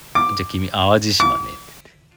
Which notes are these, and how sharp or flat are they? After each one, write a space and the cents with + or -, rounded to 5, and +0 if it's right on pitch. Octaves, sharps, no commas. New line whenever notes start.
D6 +5
D6 -40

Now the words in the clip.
じゃあ君、淡路島ねって言って、